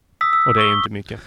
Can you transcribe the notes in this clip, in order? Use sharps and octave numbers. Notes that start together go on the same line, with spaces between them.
D#6 E6 B6
E6
C#6 G7